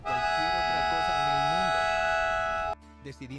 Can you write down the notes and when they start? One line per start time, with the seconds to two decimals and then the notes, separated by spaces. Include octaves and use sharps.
0.05 G#4 E5 F#5